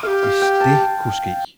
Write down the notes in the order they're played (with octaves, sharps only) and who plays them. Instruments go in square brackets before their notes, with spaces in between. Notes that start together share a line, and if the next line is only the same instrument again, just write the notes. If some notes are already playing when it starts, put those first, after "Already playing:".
[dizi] G4 A4 [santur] F5
[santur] F5
G5
A5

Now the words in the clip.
hvis det kunne ske,